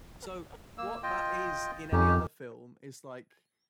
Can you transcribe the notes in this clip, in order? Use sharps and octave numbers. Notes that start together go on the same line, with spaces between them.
A#3 E6
F4 D#5 G5
F2 C#4 D#4 G4